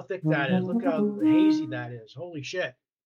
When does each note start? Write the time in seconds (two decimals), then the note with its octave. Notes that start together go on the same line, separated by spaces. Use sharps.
0.23 D#3
0.48 F#3
0.72 A#3
0.84 C#4
0.97 G#3
1.21 D#4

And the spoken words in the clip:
thick that is. Look how hazy that is. Holy shit.